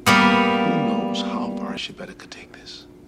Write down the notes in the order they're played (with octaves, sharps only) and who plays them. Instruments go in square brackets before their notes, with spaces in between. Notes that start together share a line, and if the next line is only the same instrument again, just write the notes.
[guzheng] G3 A#3 B3